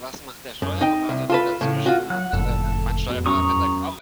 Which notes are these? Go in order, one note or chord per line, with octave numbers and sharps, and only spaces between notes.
F#2
D#4 G5
C2
F4 A4 B4
A2 C#3
F4 F#4
F#3 F#5 F#6
F#1 F2 A2 A4
E2 B2
F#2 A#5 C#6 D#6